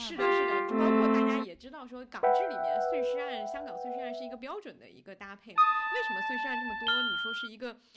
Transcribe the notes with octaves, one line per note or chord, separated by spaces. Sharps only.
F4 G4
A3 C4
B4 E5 F#5 G5
A5 D#6
F6 G7